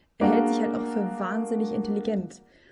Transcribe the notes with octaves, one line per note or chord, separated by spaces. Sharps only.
A#3 D4 F#4 G#4 A#4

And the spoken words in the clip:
er hält sich halt auch für wahnsinnig intelligent.